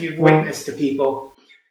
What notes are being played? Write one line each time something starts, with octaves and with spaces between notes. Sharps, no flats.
D#3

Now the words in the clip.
you've witnessed to people,